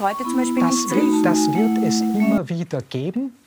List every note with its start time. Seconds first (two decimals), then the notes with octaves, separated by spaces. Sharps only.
0.09 C#6
0.24 B3 E4 B5
0.58 C#6
0.90 A3 D#4 F#4 B5
1.13 A5
1.33 G#5
1.55 A3 E4 F#5
2.20 A3 C#4 E5